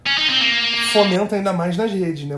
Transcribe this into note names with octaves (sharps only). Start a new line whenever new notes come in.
C#4
D#4
C4
A#3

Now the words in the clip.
fomenta ainda mais nas redes, né?